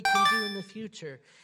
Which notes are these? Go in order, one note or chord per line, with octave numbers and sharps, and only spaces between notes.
G5
D6
A6